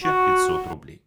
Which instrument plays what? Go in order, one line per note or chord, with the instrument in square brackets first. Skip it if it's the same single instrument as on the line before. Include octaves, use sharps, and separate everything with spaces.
[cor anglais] F#4